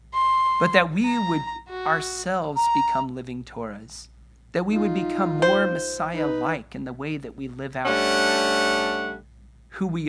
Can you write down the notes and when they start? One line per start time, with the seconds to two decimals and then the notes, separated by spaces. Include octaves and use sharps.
0.14 C6
1.05 A#5
1.69 F#4
2.56 A#5
4.69 D#4 F4
5.42 C5
6.15 D#4 B4
7.86 G3 A3 C#4 D4 F#5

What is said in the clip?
but that we would ourselves become living Torahs, that we would become more Messiah like in the way that we live out who we